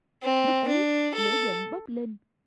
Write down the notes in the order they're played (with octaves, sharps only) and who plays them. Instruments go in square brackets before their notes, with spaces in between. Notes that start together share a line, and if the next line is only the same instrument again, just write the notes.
[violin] C4
D4
A4